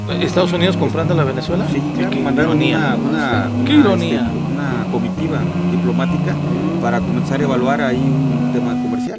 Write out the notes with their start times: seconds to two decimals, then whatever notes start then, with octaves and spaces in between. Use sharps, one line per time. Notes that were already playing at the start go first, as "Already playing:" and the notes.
Already playing: G#2
0.10 F3
0.21 F#3
0.32 F3
0.57 G#2
1.03 D3
1.26 D#3
1.48 F2 D3 F#3
1.72 D4
1.95 B3
2.40 F2 D3 D4
2.76 G#3
2.87 A#3
3.32 G#2 B3
3.55 B3
3.79 A#3
4.25 F2 D3
4.71 F#3
5.17 F#2 D3 D#3
5.28 D3
5.40 F3
5.52 F3
6.09 F#2 D3
6.46 F3
6.55 F#3
7.01 F2 D3
7.42 B3
7.47 A#3
7.94 F2 D3
8.30 A#3
8.40 B3